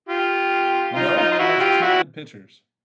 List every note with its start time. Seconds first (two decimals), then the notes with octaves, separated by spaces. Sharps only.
0.09 F4 G4
0.95 D#4 F4
1.17 D#4 F4
1.32 F4
1.39 E4 F#4
1.60 F4 G4
1.82 E4 F#4